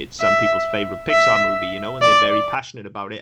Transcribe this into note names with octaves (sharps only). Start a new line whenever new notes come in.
E5
E5
D5